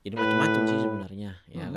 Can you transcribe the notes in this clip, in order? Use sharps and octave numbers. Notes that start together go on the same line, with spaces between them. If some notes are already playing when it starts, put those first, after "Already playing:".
A2 B4